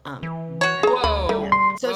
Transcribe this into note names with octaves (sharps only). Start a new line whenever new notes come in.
E3
F#4 C#5
G#4 A#5
D2 B5
G3 A3
C6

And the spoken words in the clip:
Um, Whoa. Yeah. So Whoa.